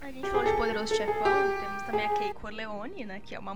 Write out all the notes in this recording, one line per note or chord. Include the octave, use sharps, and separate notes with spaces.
G4
G#4
A4
A4
G#4
G4
G#4